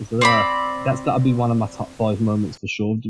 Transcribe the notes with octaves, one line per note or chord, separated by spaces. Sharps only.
C4 D5 B5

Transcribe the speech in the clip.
Uh, that's got to be one of my top five moments for sure.